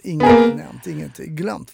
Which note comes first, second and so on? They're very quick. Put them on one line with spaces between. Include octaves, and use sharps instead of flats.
B3 G#4 A#4 A#3